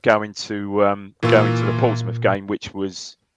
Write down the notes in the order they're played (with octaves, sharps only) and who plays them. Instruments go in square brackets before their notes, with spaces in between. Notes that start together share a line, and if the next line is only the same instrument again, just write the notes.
[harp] A#2 C#6 E6 [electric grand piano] E3 A#3 F4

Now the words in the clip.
going to um going to the portsmouth game which was